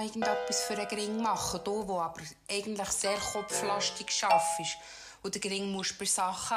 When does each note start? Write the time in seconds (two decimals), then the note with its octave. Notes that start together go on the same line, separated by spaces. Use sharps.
0.22 B4 D#5 F5 G5
3.05 C6 D6 G6
3.50 C#3 F#3 A4 B4 F5
4.30 E5 G#5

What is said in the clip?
irgendetwas für einen Gring machen. Du, wo aber eigentlich sehr kopflastig arbeitest und den Gring musst du bei Sachen